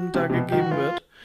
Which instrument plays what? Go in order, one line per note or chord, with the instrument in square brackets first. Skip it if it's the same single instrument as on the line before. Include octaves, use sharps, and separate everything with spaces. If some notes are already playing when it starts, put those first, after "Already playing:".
Already playing: [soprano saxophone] F#4
[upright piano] C3
C3
B2
[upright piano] D#3 [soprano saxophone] G4
[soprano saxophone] F#4
[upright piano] E3 [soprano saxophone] F4